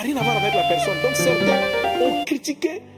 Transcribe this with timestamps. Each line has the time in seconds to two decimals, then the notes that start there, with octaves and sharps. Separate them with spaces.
0.20 D3 G5
0.53 F5
0.85 D5
1.19 F3
1.29 F3
1.40 G3
1.47 A#4
1.52 G4
1.62 C5
1.73 A#4
1.84 G4 F5
1.95 F4
2.05 D4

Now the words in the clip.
rien à voir avec la personne. Donc certains ont critiqué